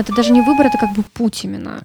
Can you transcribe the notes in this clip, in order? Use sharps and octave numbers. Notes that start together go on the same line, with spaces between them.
D6
D5
G#5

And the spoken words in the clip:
Это даже не выбор, это как бы путь именно.